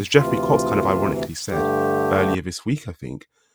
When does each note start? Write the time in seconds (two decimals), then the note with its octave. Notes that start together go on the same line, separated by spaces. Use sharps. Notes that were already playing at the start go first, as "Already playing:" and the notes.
0.17 D2 C3 E3 F4
1.51 G2 D3 A3 G4